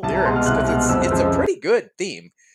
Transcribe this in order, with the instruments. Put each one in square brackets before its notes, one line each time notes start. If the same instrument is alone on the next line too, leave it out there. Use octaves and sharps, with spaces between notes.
[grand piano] C2 A5
A#5
B2 G#3 C6
F6
C2 F#6
B2 G#3 F6
F2 E6
C#3 F3 G#3